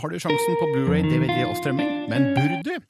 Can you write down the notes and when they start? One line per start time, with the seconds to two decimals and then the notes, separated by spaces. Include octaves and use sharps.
0.30 A#4
0.87 F2
1.03 D#3
1.29 F4
1.79 D4
2.15 C#4
2.37 G5